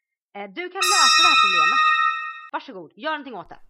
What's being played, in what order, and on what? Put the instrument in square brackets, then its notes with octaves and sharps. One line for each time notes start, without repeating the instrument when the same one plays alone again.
[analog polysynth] D#6 E6 A#6